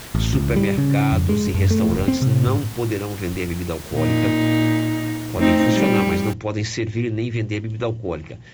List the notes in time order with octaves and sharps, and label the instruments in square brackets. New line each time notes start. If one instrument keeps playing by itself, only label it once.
[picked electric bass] A1
C#2
G3
C#3
F2
G#3
F#2
A3
E1
C4
C3
G#2
[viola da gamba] A#2 D#4
A3 C4 D#4
G3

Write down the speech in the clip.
supermercados e restaurantes não poderão vender bebida alcoólica. Podem funcionar, mas não podem servir nem vender bebida alcoólica.